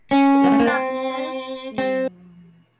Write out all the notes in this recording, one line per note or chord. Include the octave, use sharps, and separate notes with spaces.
C#4
F#3
A3
A#3
C4
C4